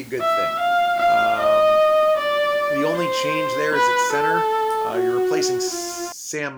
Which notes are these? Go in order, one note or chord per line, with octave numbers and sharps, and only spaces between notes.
E5
F5
F5
D#5
D5
C5
B4
A4
F#4
F4